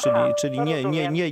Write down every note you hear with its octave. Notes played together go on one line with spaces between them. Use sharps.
D5